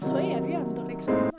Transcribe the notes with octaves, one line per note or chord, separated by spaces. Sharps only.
C3 D#3 F#3
A2 G#3 C4 D#4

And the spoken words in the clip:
så är det ju ändå liksom.